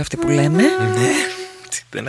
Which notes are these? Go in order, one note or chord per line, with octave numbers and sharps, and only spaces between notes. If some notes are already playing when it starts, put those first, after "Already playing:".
E4
F#4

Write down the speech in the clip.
αυτή που λέμε Ναι. Δεν